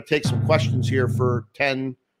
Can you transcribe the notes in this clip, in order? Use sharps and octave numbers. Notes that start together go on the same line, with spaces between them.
G#2 C3 D#3 A3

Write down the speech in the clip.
to take some questions here for 10,